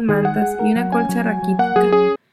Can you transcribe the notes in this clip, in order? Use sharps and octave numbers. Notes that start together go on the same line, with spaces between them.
D#3 G#4
G#3 F#5
G#4
A#4
F#3
C#4 G#5
F#3
F#4
F#3
A#3 F#5
F#3 G#4
C#4 G#4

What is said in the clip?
mantas y una colcha raquítica.